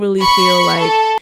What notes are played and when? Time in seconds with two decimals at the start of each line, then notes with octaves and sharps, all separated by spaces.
0.20 B5 C#6
0.78 A4